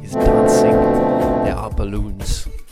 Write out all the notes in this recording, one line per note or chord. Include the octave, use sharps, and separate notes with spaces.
D2 B2 F3 A3 C4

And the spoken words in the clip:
is dancing, there are balloons,